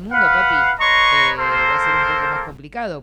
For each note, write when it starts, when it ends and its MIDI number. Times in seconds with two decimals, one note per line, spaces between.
0.12 0.72 71
0.12 0.72 77
0.12 0.72 78
0.80 1.31 71
0.80 1.31 73
0.80 1.31 75
0.80 1.31 82
0.80 1.31 84
0.80 1.31 85
1.38 2.46 58
1.38 2.46 60
1.38 2.46 69
1.38 2.46 70
1.38 2.46 72